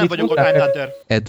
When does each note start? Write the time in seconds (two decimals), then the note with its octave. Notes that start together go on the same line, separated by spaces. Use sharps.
0.20 E4
0.29 A#4
0.38 C#5